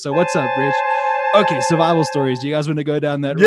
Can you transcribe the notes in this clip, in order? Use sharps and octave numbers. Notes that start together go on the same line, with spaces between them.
C5 C#5 G#5 A5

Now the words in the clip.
So what's up, Rich? Okay, survival stories. Do you guys want to go down that road?